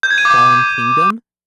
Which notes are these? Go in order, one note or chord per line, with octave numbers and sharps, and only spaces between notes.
G6
G#6
D#7
D6